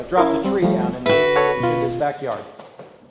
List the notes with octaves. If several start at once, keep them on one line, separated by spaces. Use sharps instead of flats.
C#4 E4 A#4
G3 C4
F3 G3 A3
F#4 B4 E5
A4 C#5 F#5
B2 F4